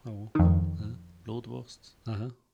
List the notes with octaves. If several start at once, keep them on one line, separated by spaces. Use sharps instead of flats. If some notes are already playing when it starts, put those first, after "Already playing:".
F2 D#3